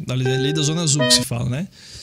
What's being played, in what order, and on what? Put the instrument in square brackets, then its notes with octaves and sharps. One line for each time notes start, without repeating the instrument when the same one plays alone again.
[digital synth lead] G4
[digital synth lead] B3 [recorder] D#5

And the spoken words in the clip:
A lei, da Zona Azul que se fala, né?